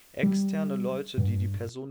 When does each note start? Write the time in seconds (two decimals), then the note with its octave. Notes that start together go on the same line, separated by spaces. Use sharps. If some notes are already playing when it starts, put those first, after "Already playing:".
0.23 G3
1.18 G2